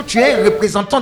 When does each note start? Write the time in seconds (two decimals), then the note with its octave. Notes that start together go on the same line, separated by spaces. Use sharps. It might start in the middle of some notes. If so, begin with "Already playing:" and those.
0.16 F5
0.21 D#5
0.26 A4
0.31 D5
0.36 A4